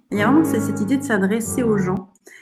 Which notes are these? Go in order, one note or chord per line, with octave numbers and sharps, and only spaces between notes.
G#2 D#3 G#3 C#4
F2 D3 G3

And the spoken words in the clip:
Il y a vraiment cette idée de s'adresser aux gens